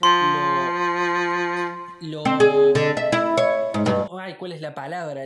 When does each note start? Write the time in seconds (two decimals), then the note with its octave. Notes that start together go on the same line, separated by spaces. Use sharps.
0.03 F3 C6
2.25 C4
2.40 G#4
2.75 D3
2.97 E5
3.12 E4
3.37 C#5
3.74 G#2
3.86 G2